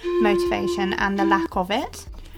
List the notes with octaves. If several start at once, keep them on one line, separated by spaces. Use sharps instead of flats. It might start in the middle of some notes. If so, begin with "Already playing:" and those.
F4
E4